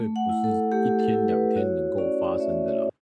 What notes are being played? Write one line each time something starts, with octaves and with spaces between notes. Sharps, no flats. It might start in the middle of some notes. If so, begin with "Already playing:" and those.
Already playing: A3
F#5
E4
A4
A3 G4
A4
E4
B4
F#4 C#5
C#4 D5
A3 E5
C#5